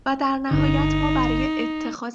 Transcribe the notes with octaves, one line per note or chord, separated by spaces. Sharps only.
G1 D3 D#4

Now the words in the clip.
و در نهایت ما برای اتخاذ